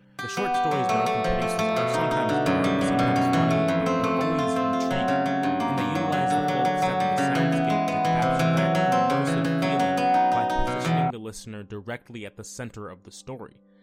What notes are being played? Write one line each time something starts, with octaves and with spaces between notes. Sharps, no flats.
G4
B3
G4
F#3
A3
A3
F3
A3
A3
B2
D#4
D#4
D3
F#2
G3
F#3
B2
C#4
E3
A3
F2
C4
A3
A4
F4
C4
F4
F#3
C#3
F#3
G2
A#3
G2
F#3
F#3
D3
F#3
F#3
F#3
G3
C#3
E3
B3
G#3
B3
E3
C3
E3
F#3
F#3
C4
C#3
E3
E3
F#3
F#3
B3
D#4
D#4
D#4
B2
E2